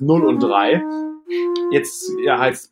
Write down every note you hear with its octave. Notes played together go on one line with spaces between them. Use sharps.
D#4
C#4
F4
D#4
F4
F#4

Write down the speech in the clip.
0 und 3. Jetzt ja, heißt